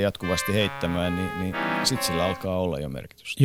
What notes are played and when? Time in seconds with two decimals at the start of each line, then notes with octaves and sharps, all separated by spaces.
0.22 C5 D5
0.56 C#3
1.02 G#4
1.52 E3 G3 B3 C#4 D#4
1.94 C4 C#5